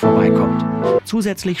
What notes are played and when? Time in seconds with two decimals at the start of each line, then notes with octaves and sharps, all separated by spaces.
0.02 A2 E3 B3 A4
0.82 B2 G3 B3 F4 B4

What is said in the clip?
vorbeikommt. Zusätzlich